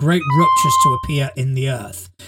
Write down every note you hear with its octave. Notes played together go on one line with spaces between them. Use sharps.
D#6
B5
C6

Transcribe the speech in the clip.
great ruptures to appear in the earth.